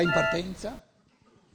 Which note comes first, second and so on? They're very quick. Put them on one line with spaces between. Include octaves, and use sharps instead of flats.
F6 A5 E5